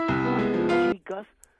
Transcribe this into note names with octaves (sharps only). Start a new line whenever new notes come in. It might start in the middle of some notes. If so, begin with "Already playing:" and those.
Already playing: E4 E5
C2
B3
G#3
F3
B3 F4 F5